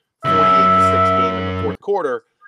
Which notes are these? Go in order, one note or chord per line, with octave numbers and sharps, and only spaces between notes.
C#2 F#2 E5